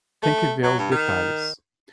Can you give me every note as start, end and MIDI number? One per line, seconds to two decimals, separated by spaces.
0.23 0.52 57
0.63 0.76 54
0.78 0.89 43
0.91 1.48 51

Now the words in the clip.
tem que ver os detalhes.